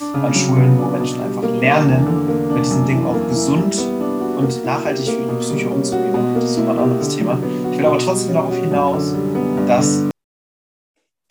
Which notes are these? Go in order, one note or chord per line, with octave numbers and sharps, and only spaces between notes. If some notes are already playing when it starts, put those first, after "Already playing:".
Already playing: D4
C#3
F#3
B3
D4
B2
G3
A#3
D4
E2
D3
A#3
D4
F#2
E3
A#3
E4
G3
B3
D4
F#4
A#3
E4
G4
A#3
B2
G3
C#4
F#4
B2
A#3
E4
G4
D3
F#3
B3
F#4
B2
G3
C#4
F#4
F#2
D3
G3
B3
G2
D3